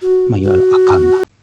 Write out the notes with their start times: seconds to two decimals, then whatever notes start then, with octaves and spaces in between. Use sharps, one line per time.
0.02 F#4
0.44 F#4